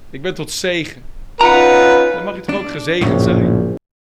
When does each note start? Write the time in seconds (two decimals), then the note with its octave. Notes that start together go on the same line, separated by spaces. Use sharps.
1.41 C#4 D#4 F4 B4 F#5 A#5
2.49 D4
3.01 A#1 F#2 A2 C#3